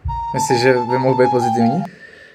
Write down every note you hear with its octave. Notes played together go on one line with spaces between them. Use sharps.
A#5
A5
G#5
A5
A5
A#5
A5
G#5
G5
F5